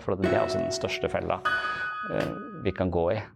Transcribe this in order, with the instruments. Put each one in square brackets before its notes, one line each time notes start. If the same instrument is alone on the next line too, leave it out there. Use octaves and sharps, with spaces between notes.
[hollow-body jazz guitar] F#4 E5
[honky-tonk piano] D#6 F#6 G#6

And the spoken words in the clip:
For det er også den største fella uh, vi kan gå i.